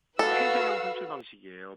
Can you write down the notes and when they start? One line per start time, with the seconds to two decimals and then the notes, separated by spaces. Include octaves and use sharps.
0.19 F#4 A4 B4 F5 E6